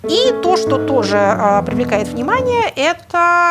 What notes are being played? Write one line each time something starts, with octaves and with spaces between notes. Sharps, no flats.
A3
C#4
A3
G#2
D4
G#3
F#3
E2
B2
D4
D4
F#2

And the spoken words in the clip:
И то, что тоже привлекает внимание, это